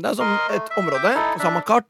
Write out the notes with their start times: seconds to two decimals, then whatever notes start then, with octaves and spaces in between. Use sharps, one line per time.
0.20 A#4 D#5 C6
0.48 A3
0.71 E5
0.94 E5 G5 D6
1.15 D#4 E4 A4
1.39 D4 E5